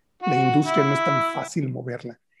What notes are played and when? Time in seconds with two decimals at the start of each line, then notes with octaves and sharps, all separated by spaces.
0.22 F#4
0.65 E4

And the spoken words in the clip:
la, industria, no es tan fácil moverla.